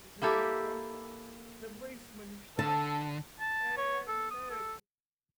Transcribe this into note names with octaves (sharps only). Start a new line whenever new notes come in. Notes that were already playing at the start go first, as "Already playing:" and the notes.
A#3 E4 G4 A4
D3 A4 A5
A5
C#5
A4
D#6
A4